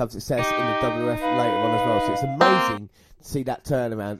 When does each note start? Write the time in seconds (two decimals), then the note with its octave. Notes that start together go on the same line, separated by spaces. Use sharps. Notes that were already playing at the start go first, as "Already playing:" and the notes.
0.39 D#4 G4
1.21 B4 F5
2.41 A#3 C4 C6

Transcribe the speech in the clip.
have success in the WF later on as well. So it's amazing to see that turnaround.